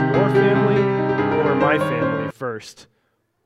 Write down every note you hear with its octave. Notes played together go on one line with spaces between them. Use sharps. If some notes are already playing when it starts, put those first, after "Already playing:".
Already playing: C3 D#3 G4
C3 G#4
G3 G4
C3
G3
D#4
G4
G2 G#4
A#4
G2
G#4
D#3 C5
D#3 C#5
C#4 C5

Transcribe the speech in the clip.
your family or my family first.